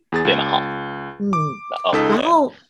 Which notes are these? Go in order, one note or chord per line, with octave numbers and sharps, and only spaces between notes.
E2 G#4 A6
C#2
D6
C#2 D#4 A4 D#6 B6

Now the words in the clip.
对吗？哈，嗯，okay. 然后